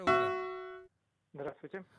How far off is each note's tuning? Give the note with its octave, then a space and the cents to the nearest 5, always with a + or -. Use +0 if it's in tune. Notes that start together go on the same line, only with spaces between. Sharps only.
F#4 +5 E5 +35